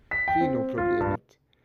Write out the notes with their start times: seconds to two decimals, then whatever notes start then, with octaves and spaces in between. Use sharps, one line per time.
0.11 B6
0.28 G5
0.41 C4
0.78 F4
1.00 G2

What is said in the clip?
kvinnoproblemet.